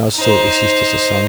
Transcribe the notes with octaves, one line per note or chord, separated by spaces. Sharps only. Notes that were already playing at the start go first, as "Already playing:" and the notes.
D#4 C5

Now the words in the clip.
også så i sidste sæson.